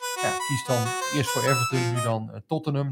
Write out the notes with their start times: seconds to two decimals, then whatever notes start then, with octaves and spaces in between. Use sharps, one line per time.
0.02 B4
0.17 F#4
0.40 B5
0.68 B3
0.85 F#4
1.02 C5
1.27 B4
1.48 E6
1.73 F3
1.96 D#5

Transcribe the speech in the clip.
Ja, kiest dan eerst voor Everton, nu dan uh, Tottenham.